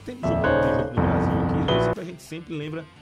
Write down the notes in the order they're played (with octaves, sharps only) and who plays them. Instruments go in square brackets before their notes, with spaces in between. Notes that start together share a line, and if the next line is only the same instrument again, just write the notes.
[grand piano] D#1 F2 E5
D#1 C#3 D#4 C5 C#5 F#6
G1 C2 F2
A#1 E4 F#4 B4 G7